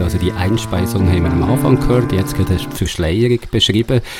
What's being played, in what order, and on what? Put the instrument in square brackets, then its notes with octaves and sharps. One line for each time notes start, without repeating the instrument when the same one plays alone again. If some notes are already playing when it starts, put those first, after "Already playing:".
Already playing: [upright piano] A2
A#2
D3
C3
D3